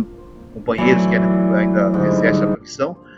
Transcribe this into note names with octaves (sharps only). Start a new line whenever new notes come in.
E3 F#3 A3 D5
G#2 D3 G3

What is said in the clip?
companheiros que ainda exercem a profissão,